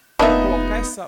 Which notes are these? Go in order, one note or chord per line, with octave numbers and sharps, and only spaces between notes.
F1 A#3 B3 D4 D#4 B4 D#5 E5